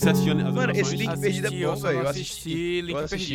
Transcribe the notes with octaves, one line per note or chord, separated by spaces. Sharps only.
C#3 F#3 G#4 A4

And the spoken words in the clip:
Você assistiu as Mano, animações? esse Link Assisti, Perdido é bom, eu só velho. Eu assisti assisti. Link Eu assisti.